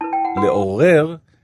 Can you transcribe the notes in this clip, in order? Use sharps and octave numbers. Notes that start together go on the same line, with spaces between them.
E4 B4 A5
G5
F#5
F#4 B4 F#5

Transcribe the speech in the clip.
לעורר